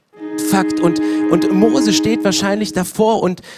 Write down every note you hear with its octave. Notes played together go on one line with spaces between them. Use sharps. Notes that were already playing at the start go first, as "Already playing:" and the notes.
D#4 G#4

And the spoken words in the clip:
Fakt. Und, und Mose steht wahrscheinlich davor und,